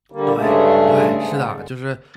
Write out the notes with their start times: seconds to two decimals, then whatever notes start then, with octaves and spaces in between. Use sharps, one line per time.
0.12 D3 G3 A#3
0.36 G2 C#3 G#3 A3
1.17 G#2